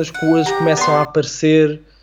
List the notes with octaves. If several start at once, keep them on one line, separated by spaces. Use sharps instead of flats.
F#5
G4 A#5
B3 D5 C6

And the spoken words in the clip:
as coisas começam a aparecer,